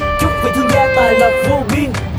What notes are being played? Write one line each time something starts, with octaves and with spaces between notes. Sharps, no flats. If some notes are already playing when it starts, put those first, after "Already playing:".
Already playing: D5
C5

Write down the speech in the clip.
Chúc vị thương gia tài lộc vô biên